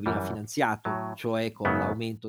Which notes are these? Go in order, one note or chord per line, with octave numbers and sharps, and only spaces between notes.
F#2 E3 G3
A2 F#3
F#2 C#3 F#3 B3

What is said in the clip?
veniva finanziato, cioè con l'aumento